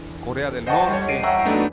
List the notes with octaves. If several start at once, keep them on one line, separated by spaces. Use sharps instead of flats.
C5 D#5 F#5 G5 A5 C#6
G3 C#5
C7 D7 D#7
E5 F#5 G5 A#5 C#6 E6
F#3 A3 B3 D4 D#4